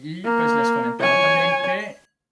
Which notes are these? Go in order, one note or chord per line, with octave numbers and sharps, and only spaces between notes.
A#3
C#5 G#5